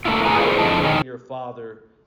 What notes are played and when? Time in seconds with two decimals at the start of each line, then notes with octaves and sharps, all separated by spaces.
0.05 A3 A#3 D4 E4 F4
0.25 G#4 B4 G#5 A#5
0.38 E4 F4 G#4 C5 D5
0.59 F2 D3 G#3 D#5 A5
0.84 D#3 C#4